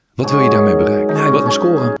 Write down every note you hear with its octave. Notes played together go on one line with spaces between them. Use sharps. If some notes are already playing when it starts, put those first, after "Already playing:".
G#2 F#3 G#4
A#4
D#4
C#4
C#4
G#4